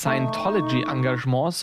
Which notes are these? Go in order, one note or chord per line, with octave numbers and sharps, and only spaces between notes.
A3 D#4 C#6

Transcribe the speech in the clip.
Scientology-Engagements